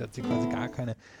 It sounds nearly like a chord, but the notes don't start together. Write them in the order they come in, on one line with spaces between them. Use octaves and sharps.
C4 B3 D3 E4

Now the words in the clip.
Da hat sie quasi gar keine